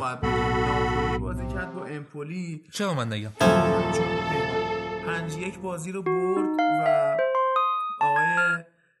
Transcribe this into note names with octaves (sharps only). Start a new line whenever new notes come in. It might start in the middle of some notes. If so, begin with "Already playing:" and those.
B1 A2 F#4 A4 B5
C3
D#1 F#2 F3 E4 A4 E5 G#5
F#4
D#4
F5
E5
C5
C6
D#6
A5
G#6
F6